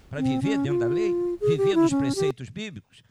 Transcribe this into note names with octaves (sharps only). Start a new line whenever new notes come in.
C4
C#4
F4
G#4
G4
E4
C#4
G4